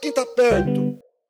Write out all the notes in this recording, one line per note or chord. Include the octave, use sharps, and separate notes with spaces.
A#4
C#2 G3 F4 F#4 G5 G6
D3 G3 B3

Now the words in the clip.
quem está perto.